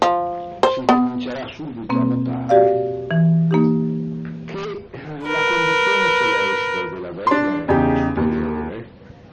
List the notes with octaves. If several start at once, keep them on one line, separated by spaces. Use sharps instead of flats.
F3
C5
B3
B2 A#3 C4
F#4 G4 D5 F5
E3
A#3 D#4 G4
A#4 B4
D4 C6
E2 C#3 D#4 G4
D#2